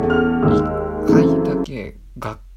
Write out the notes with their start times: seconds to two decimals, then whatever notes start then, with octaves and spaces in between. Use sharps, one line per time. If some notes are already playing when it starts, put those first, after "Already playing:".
Already playing: E2 C#3 E3 A3 C#4
0.10 F6
0.43 D#2 D#3 G#3 E6
1.09 F#2 C#3 E3 A3 C4